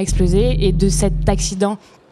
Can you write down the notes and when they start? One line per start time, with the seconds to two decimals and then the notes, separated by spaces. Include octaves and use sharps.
0.08 F1 D#3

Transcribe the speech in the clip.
explosé et de cet accident